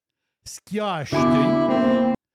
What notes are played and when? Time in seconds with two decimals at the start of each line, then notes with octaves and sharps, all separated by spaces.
1.12 D3 B3 E4 F#4 G#5 D6
1.69 A#3 C4